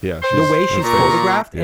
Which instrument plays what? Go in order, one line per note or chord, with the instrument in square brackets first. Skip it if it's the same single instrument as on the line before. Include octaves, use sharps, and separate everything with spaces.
[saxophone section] C5
[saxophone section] A#2 [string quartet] A#5 C#6